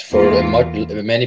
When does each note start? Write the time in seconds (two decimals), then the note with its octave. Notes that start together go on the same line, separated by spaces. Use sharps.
0.11 E2 E3 A#3 F4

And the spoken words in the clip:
for a much, many